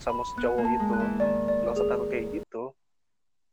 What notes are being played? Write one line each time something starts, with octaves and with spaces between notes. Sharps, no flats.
B5
B3 F#6
A#3
A5
G#3
F#6
E3
D#3 D5
D5
G#4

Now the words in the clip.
sama si cowok itu nggak usah takut kayak gitu